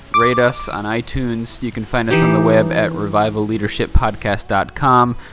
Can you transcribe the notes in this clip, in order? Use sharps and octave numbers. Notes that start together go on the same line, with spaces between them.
D6
E3 D#4 G4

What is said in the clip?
Rate us on iTunes. You can find us on the web at revivalleadershippodcast.com